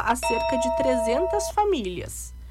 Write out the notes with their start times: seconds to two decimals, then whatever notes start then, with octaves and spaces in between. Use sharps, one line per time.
0.23 E5 A#5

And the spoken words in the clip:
a cerca de 300 famílias.